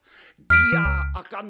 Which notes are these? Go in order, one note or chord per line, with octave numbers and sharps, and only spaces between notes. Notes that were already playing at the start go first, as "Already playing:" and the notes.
E2 F6 B6 D7
E3
C#2